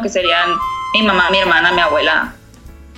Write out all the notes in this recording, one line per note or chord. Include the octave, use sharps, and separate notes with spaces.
E6
D6
C6
B5
F5
G5
A5
B5
C6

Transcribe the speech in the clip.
Que serían mi mamá, mi hermana, mi abuela,